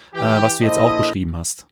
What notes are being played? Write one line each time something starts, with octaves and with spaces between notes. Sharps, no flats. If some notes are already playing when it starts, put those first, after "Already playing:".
E3 G4
A#1 E4 A4 C5 D#5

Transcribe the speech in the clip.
äh, was du jetzt auch beschrieben hast.